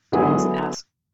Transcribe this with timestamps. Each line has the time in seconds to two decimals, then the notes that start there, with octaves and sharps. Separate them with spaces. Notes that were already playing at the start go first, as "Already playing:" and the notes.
0.12 D3 F#3 B3 E4 G#4